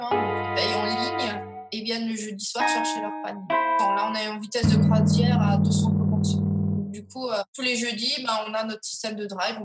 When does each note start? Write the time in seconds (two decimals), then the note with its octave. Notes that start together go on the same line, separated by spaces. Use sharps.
0.11 G2 F4 G#4 A4 D#5 F#5 B5
2.60 D#4 G#5 A#5
3.50 E4 C5 B5
4.63 G2 D#3 A3